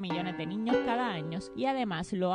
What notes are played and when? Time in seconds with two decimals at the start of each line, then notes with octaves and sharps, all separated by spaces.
0.10 D#3
0.69 C#4 G4 B4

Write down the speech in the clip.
millones de niños cada año y además lo